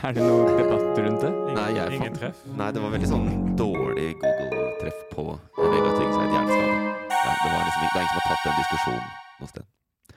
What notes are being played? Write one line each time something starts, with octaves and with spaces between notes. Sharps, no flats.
F#3 C#4 F4 G#4 D#5
C#3
F#1
G4
D#5
A4
G#2 D#4 G#4 B4 D5 B5
C5
F#5 G5 A#5 C#6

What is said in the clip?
Er det noe debatt rundt det? Ingen, Nei, jeg ingen fant- treff. Nei, det var veldig sånn dårlig Google-treff på eh, Vegard Tryggeseid hjerneskade. Ja, det, var liksom, det er ingen som har tatt den diskusjonen noe sted.